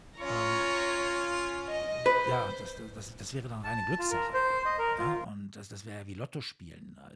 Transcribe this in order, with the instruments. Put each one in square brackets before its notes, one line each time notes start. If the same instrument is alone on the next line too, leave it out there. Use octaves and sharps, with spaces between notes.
[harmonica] C#4 F4 [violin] C#5 A#5
[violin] D#5
[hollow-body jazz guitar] B4 [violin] C5
[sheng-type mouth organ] A5
F4
A#4
C5
D#5
A#4
F4